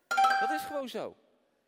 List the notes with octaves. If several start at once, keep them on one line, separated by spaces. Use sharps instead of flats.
F6
G5
E6
G6